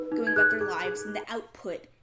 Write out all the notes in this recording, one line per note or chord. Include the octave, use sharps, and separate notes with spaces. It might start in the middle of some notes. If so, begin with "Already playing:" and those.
Already playing: D#4 B4
D#4
G#6
G#4 F#6
G#4
G#4